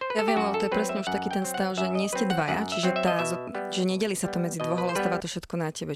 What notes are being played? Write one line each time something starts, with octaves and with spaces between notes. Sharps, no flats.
C5
B4
A4
G4
F#2 F#4
A4
F#3 C4 B4
E5
F#2 F#5
G5
F#3 C4
F#5
F#2 E5
D#5
F#3 C4 B4
F#5
F#2 F#5
E5
F#3 C4
E5
D#5
B2 E5
G3 B3
B2
G3 B3
B2 D#5
B4
C5
G3 B3 B4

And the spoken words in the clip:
Ja viem, lebo to je presne už taký ten stav, že nie ste dvaja, čiže tá, že nedeli sa to medzi dvoch, ale ostáva to všetko na tebe.